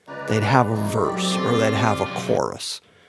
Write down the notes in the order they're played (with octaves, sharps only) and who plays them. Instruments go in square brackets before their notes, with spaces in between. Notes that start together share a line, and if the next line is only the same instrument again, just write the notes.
[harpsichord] C#2 [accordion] B4 D5 A#5
[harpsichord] G#2 E4 [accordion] D#4
[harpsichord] F#2 B5 [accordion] C4 G4 D5
[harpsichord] C3 A4 [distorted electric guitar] F4
[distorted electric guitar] B1 [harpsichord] C#3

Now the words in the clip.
They'd have a verse, or they'd have a chorus,